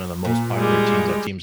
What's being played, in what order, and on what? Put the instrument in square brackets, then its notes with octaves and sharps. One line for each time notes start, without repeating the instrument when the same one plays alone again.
[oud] A#2
[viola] G3 G#3